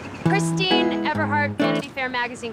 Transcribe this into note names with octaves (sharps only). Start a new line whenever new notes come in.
E3
G#3 B3 E4 G#4
G#2
E3 A3 D4